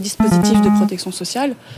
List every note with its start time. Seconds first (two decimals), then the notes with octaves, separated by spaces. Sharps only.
0.20 A3
0.31 F3
0.43 G#3
0.54 G#3
0.66 G#3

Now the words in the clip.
dispositif de protection sociale,